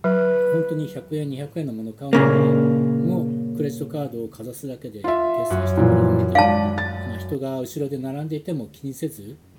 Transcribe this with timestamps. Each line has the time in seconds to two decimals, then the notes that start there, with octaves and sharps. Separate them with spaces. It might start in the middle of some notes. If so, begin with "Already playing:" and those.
0.04 F#3 B4
2.13 A#2 C#3 A#3
5.04 F4 E5
5.50 F#2 F#4
5.77 A#2 E3 F3
6.35 G#1 D5 F5 A5
6.78 A6